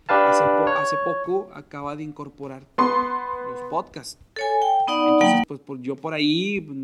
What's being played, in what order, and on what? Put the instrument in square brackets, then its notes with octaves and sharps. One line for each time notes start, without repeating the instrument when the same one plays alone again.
[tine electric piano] D4 G4 B4 F5 A5
C#5
[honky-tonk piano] B3 C6
[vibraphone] A4 C#5 G#5
G5
B3 D#4 D5 F#5
F#3 A#3 F#5 G5